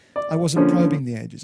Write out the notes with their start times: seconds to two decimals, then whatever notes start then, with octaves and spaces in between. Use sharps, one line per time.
0.16 D5
0.56 D3 F3 A#3 C#4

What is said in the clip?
I wasn't probing the edges.